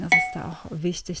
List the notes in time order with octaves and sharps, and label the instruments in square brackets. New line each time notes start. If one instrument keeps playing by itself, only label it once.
[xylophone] F#5 C#7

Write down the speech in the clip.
ist es da auch wichtig,